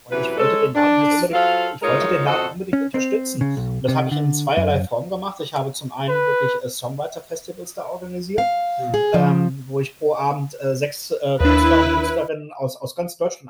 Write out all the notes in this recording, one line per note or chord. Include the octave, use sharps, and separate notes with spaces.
F#2 C3 E3 B4
G#3 C#4 A4
D4
F#3 F4 A4 C5 F5
D2 G#3 D#4 F4 A#4 C#5
F2 F#4 A4 C5 D#5
C#4
C4
C#3
B1
C3
D3
F#2
B4
F5
G#4
F3
D#2 D4 E4 B4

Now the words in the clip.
Und ich wollte den Laden halt Das unbedingt, ich wollte ja. den Laden unbedingt unterstützen. Und das habe ich in zweierlei Form gemacht. Ich habe zum einen wirklich äh, Songwriter-Festivals da organisiert Mhm. ähm, wo ich pro Abend äh, sechs äh, Künstler und Künstlerinnen aus, aus ganz Deutschland